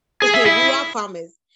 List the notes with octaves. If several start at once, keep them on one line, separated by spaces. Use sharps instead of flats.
G#4
E5
E4